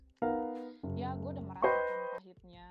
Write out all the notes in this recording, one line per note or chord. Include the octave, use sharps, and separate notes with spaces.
B3 D#4 A#4 F5
F#1
B4 C5 D#5 G5 B5 C#6